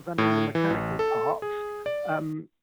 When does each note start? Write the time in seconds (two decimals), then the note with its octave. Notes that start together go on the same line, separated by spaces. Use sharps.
0.18 A2
0.55 E3
0.70 A1
0.99 A4
1.42 G#4
1.86 D5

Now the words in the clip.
than in the mechanical parts. Um,